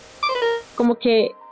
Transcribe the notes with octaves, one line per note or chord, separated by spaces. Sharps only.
D6
C5
B4
A#4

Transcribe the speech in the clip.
como que